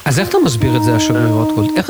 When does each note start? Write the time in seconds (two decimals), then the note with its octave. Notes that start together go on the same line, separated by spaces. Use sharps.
0.18 F4
0.60 D#4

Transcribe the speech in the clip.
אז איך אתה מסביר את זה, השגריר רוטגולד? איך